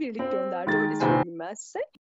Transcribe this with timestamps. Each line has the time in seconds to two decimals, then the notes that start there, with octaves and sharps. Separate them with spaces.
0.19 C4
0.67 D#3 G#3 A6
1.00 A#1 C3 D#3 B4 C5 G#5